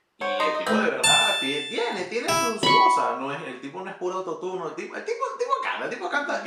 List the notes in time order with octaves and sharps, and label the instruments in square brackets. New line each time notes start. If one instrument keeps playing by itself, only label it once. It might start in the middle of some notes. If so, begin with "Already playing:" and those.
[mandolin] C5 C#5 F#5
[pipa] D#4 [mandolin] C6
[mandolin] D#5
[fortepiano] A3 B4 [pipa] C4
[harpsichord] A5
E4
[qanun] B5 C#6